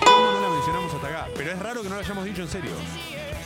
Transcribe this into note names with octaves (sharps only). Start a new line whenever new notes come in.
G#4 B4